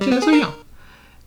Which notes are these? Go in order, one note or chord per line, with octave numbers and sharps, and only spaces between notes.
G3
B3
G#4
A#4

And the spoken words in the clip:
chela soy yo.